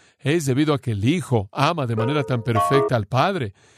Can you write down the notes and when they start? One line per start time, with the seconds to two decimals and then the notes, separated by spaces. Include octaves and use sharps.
1.97 A4 C5 A#5
2.55 D#5 F5 A5 C#6
2.74 E4 G#4 E5 A#5 D6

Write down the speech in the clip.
Es debido a que el Hijo ama de manera tan perfecta al Padre,